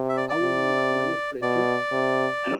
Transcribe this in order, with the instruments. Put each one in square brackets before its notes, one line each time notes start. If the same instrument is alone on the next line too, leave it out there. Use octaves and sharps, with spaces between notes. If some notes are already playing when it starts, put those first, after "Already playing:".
Already playing: [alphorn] C3
[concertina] E5
D5
D5
[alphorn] C3
[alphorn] B2 [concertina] D5
[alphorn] C3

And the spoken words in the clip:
a un mayor precio.